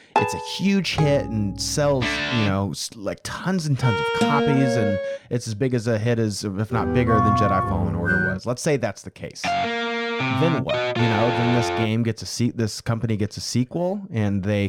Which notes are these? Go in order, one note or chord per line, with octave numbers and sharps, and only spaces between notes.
G#4 B4 A5
B1 G#2 C#4 G#4
D3 A3 D4
A#4
A#3
C#5
E2 B2 B3 G4
F4 C#6
D2 G2
F#3 F#6 G6
F#2 F5
A#3
C3
F#4 D#5
F4 A4